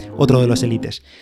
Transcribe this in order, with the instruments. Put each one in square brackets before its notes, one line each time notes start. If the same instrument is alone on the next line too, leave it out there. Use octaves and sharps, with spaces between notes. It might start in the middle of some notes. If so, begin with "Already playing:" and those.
Already playing: [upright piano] G#2
A3
[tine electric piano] B3
[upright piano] E3
[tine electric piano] C4
[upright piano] A1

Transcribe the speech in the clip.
otro de los élites.